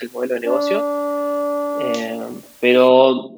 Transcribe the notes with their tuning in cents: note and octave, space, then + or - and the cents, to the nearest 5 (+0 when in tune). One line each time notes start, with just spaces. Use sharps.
D4 -20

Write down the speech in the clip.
el modelo de negocio. Eh, pero